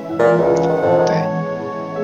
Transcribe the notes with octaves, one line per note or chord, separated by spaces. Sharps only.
A#2
C#2
D#3
F2
D#3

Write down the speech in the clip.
对，